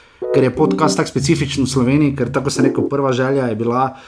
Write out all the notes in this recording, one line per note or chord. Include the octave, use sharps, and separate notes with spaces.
F#4 A4 B4 D#5
F#3 C4 D4 G4
E2 C#3
C#4 D#4 F4 G4 A4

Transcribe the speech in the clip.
ker je podcast tako specifičen v Sloveniji, ker tako se neko prva želja je bila,